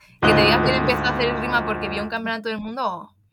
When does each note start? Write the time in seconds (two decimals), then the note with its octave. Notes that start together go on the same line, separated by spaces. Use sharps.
0.23 D2 G#2 F4 D#5 D#6 F#6